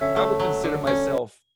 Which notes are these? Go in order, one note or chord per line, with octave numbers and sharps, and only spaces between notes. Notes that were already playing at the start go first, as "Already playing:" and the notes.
Already playing: D3 F#3 C#4 E5
A3
F#3
D3
C#4